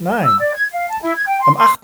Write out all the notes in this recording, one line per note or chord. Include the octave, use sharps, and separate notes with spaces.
E6
D5
G#6
F5
A5
E4
G#6
G5
C6
C6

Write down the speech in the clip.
Nein. Am 8.